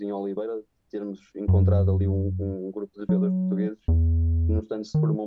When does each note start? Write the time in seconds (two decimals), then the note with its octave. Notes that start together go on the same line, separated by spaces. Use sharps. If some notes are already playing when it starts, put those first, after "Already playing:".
1.48 F#2
3.09 F#3
3.88 E2
4.94 D#3